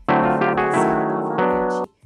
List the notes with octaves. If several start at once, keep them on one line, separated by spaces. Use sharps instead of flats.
D3 F#3 A3 C4 E4
F4
F4 G4
F#4 G#4
D#3 F#3 A3 C#4 E4
F#3 B3 D4